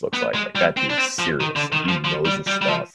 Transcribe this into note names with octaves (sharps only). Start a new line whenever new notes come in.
B3
G#3
G3
C4
D4
C4
F3
D#3
D3
D#3
F3
F3
G3
G3
G3
F3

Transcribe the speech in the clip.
looks like. Like that dude's serious and he knows his stuff.